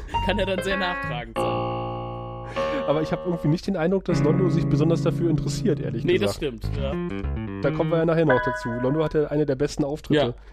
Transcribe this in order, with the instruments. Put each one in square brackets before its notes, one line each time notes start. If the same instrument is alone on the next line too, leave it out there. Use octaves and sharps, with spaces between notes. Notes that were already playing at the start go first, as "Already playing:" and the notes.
[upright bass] F#1 A#3 [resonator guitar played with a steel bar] A#5
[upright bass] A2
[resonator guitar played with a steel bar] C5
[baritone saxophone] C#4 [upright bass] F4
[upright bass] D#3
[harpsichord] A#1
D#2
[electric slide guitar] C#3 E3 G3 G#3
[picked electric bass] G#1
C#2
F3
G2
C#2
A2
G2
D#3
D#3
[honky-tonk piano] D#5 B5 F#6 G#6